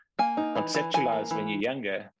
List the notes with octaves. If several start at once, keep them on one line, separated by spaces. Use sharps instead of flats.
A#3 G#5
D#4
E3
E3
E3 G#5
A#3
E3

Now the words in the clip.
uh, conceptualize when you're younger.